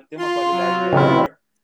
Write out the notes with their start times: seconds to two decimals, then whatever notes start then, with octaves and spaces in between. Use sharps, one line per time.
0.17 F4 C6
0.52 F#3
0.93 A1 C#3 C4 E4 F4